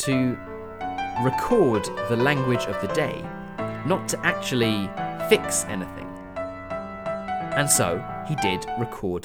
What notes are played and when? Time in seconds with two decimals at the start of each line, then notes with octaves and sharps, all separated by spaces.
0.03 D5
0.11 F#2 E5
0.47 A3
0.81 F#2 F#5
0.98 G5
1.16 F#2 A5
1.33 A5
1.50 A3 C5
1.74 B4
1.86 F#3
1.97 D5
2.20 F#3 B4
2.37 C5
2.55 F#3 E5
2.73 D5
2.89 E3 C5
3.24 G3
3.58 A2 E5
3.94 A2
4.27 G3 D5
4.62 G3 E5
4.97 E3 F#5
5.20 E5
5.32 F#2
5.44 D5
5.67 F#2
6.01 F#2
6.36 F#2 E5
6.70 G3 E5
7.06 G3 E5
7.28 F#5
7.40 E3
7.52 E5
7.75 A2 F#5
8.09 G3
8.38 G5
8.44 A3 A5
8.68 F#5
8.79 A3